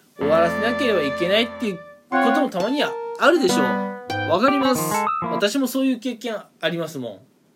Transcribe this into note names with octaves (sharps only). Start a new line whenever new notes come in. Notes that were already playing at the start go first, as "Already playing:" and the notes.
F2 A3 D5
C4 F4 C#5 F#5 C6
A5
A#4
C4
G3 B3
G#2 G5
G4
B3 C#4
D#3 F3
G#3 A4
D#6 E6
F3 A#3 E4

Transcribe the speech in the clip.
終わらせなければいけないっていうこともたまにはあるでしょう。わかります。私もそういう経験ありますも